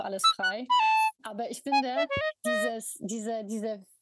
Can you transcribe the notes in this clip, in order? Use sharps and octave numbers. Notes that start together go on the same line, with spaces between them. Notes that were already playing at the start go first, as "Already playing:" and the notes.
E6
F#6
B5
A5
G#5
E5
C#5
D#5
D#5